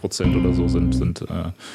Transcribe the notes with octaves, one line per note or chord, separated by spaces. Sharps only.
B1 C4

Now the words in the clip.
Prozent oder so sind, sind äh,